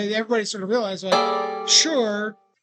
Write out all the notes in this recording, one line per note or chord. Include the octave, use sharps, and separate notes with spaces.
G3 A#3 G#4 A4 D5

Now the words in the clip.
everybody sort of realized like, sure,